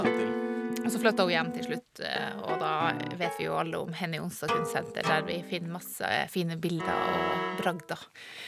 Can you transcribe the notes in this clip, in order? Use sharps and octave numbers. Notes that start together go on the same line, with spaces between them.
A#3 B3 F4 A4 B4
G#3 A#4
F#4 G4 C5 F#5
B2 D3 D#3 A#3 B3 D4
A4 A#4 C#5 G5 G#5
G#3 A#3 B3 G#4 B4
G3 C4 D#4 G4 A4 E5
F#3 E4 A#4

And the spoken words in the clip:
hun god til. Og så flytta hun hjem til slutt, eh, og da vet vi jo alle om Henny Onsdag kunstsenter, der vi finner masse fine bilder og bragder